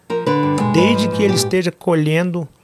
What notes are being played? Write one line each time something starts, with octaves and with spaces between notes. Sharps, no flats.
F3 A#4
D3 B4
G2
G#3
G#2 B4
F3
G#2
A#2 G4